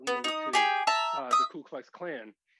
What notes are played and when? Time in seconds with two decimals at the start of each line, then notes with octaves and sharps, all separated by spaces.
0.07 B3
0.24 D#4 D#6
0.53 G4 G#4 G5
0.87 E5 A5 A#5
1.31 E5 D#6